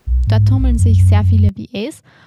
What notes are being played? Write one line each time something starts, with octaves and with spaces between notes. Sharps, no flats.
B1
G#2
B1
F#2
F#2